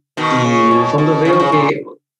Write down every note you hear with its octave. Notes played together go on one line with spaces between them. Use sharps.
B2 D#3
C#3
B2
B2
C#3
D#3
C#3
A#2